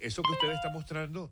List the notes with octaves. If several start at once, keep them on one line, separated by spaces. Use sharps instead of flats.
C6
C5
B5
F5